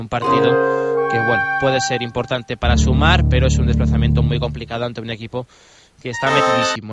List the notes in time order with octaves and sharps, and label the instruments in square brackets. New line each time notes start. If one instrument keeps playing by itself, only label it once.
[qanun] C#3 G#4 F#5 [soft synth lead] A#4 [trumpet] C5 [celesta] C6
[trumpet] G5 [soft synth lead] C#6
[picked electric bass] D2 A2 D3
[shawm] A#5
[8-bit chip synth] C4 A4 [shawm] D#5
[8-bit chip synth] A5 F#6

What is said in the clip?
un partido que bueno, puede ser importante para sumar, pero es un desplazamiento muy complicado ante un equipo que está metidísimo